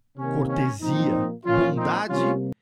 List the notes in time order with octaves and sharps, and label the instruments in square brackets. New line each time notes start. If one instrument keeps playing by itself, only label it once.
[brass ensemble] C3 D#3 A#3 C#4
C#4
A#2 F3 A#3 C4 D#4
A#2 F3 A#3 C#4 F4
C4 D#4
C3 G3 A#3 C#4 F4